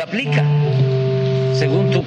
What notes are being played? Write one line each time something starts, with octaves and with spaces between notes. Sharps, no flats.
D3
C3